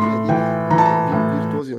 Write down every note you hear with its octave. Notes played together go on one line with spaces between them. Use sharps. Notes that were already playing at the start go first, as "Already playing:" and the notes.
Already playing: A2 C6
E3 G5
E3 A#5
A5
A#5
A2